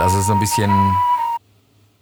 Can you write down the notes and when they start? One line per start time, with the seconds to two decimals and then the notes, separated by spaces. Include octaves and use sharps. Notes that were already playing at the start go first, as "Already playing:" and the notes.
Already playing: A#5
0.50 A#5
0.63 A#5
0.67 B5
1.18 A#5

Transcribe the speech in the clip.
Also es ist so ein bisschen